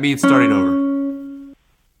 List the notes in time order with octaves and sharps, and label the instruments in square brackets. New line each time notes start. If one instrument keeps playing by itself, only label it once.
[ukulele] C#4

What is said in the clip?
means starting over.